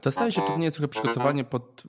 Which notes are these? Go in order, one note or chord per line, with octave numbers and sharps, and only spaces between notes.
F#2
G2
A2
A#2
B2
C3